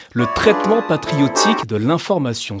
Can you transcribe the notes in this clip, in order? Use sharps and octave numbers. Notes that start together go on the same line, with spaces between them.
E4 F#4 C#5 D5
C#4 D4 F4 G#4 B4 D5
A5 D#6
A#2 F3 E4 A4
C#4 D#4 F#4 G4 A4 C5